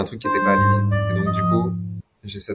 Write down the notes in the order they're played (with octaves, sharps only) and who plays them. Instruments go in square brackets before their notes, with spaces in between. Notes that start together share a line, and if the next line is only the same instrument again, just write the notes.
[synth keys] D4 [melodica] C5
[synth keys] G3
G#2
G#2
[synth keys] F2 [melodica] D5
[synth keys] F3
[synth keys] F2 [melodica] D#5
[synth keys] F3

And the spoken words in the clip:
un truc qui n'était pas aligné. Et donc, du coup, j'essaie